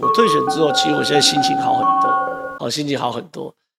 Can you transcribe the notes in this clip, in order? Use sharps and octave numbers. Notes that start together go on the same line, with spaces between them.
A4 C#6
A4
C#4
C5
C5
C#4
C#4
C#4
C#4 C#6
C5
C5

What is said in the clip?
我退选之后，其实我现在心情好很多，好，心情好很多，